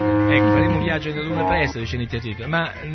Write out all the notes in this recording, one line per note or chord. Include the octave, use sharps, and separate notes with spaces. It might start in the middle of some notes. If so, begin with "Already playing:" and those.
Already playing: G#2
G#2
F#2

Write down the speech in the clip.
ecco, faremo un viaggio nella Luna presto, dice Nityatika, ma